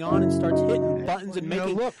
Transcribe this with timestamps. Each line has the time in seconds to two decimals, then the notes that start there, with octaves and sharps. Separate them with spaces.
0.06 D#4
0.10 F#2 C#3 F#3 E4
0.51 D#4 F#4
0.81 D#4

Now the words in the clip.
on and starts hitting buttons and well, know, making look.